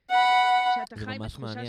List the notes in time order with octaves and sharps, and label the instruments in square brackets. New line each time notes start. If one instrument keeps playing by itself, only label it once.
[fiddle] F#5 B5